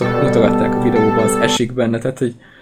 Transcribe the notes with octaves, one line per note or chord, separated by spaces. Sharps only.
B2 G3 A4
A4
A4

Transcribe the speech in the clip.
mutogatták a videóban, az esik benne, tehát hogy